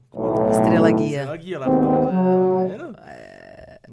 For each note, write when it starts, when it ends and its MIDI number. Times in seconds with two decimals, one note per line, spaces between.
0.16 1.07 35
0.16 1.07 45
1.65 2.05 39
1.65 2.05 44
1.65 2.05 59
1.65 2.05 60
2.10 2.65 54